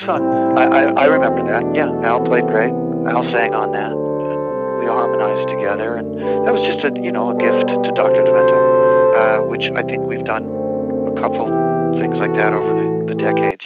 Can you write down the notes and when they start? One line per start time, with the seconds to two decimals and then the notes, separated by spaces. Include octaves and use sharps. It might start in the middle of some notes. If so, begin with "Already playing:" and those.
Already playing: A2 G3
0.12 C4 E4
0.99 E2 B2 F#3 A3 C4
1.57 D4
1.85 F#4 A4
2.15 C2 C3 E3 B3
3.31 D2 D3 F#3 A3 G4 B4
3.89 A4 C5
4.47 C2 C3 G3
5.63 F#2 D3 A3
6.20 G4 B4
6.79 B2 G3 B3
7.36 A4 C5
7.66 G4 B4
7.94 D2 C3 F#3 A4 C5
9.11 E2 C3 G3
10.27 F#2 D3 A3 C4
11.43 E2 C3 E3 B3 E4 G4
12.00 F#4 A4
12.59 A2 E3 A3
13.16 G4 B4